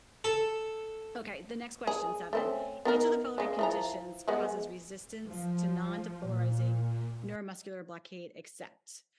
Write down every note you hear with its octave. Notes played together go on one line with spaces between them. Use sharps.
A4
G#4
A3 C4 C#4
B3 D#4 A#4
C#3 G#3
E3 F3 A#5
G#3 B3 F#4
F3
A#2